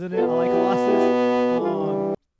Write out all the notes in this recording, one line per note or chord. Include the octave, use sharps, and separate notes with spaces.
B2 B3 F4 A4
E4 G4
E4 G4
G2 E3 G3 F4 A4